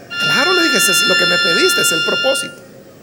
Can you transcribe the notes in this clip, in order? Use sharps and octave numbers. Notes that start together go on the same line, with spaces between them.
F6 A6